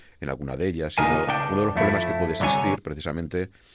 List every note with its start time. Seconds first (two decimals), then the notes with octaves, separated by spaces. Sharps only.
0.98 A#2 C#3 D#4 A#4 G#5
1.27 C#2 D4 G5
1.76 F2 A3 E4
2.40 C2 D3 F#3 C#5 G#5